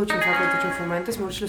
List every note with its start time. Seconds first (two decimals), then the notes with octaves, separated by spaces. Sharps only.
0.10 D#4
0.21 G#4
0.33 C#4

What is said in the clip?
учим това, което учим в момента, сме учили